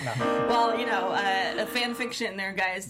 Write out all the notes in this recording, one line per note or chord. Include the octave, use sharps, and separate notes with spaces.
A#3 C4 D4 D#4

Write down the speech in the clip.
no. Well, you know, uh, a fan fiction there, guys.